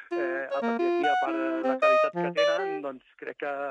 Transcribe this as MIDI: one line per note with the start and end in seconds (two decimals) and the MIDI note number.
0.12 0.37 65
0.51 0.61 73
0.62 0.77 58
0.79 1.00 65
1.04 1.27 78
1.27 1.64 64
1.64 1.75 60
1.83 2.06 75
2.16 2.30 53
2.38 2.56 74
2.59 2.77 67